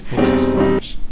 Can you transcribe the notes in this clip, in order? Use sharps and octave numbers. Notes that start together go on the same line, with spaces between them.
E2 B2 G3 C4 D#4
B2 G3 C4 D#4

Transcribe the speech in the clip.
Wo kein Star ist.